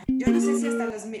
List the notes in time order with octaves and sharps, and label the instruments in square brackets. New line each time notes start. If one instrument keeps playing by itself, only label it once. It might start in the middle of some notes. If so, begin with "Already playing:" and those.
[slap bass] C4
[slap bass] A#3 [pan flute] G4
[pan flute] F4
G4
A#4